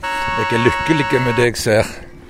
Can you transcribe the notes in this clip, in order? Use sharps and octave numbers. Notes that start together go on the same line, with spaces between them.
C#5 A#5 C#6 E6 F#6